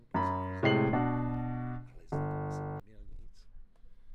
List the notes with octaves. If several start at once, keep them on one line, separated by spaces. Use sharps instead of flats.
F#2 B5
A2 C3 G#3 C7 F#7
B2 D4 F#4
G1